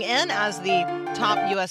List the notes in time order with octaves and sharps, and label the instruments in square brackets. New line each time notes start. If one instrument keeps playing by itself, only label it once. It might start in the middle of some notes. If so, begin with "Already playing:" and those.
Already playing: [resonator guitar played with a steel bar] F4
D3
A#3 G5
D3
D3 F5
F4
D3 G5
D5
F4 F5
G5